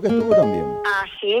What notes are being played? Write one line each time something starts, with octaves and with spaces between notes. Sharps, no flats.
A#3
A#4
D#5
G#4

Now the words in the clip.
que estuvo también. Así